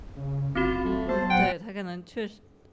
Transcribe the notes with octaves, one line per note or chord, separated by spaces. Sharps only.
C#3
F#1 C4 F4 F#4
F#3 A3
B3 C5 A5
A#2 F#5 G5